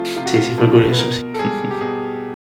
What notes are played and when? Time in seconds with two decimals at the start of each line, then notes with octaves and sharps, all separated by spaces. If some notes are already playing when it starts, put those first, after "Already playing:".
Already playing: C3 F3 A3 E4 F4
0.16 C3 F4
0.26 F#4
0.35 F4
0.58 F3 A3 E4
0.91 B4
0.99 B2 A#4
1.34 A4
1.39 G3 G#4
1.71 G4
1.81 B2 G#4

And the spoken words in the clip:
Sí, sí, fue curioso, sí.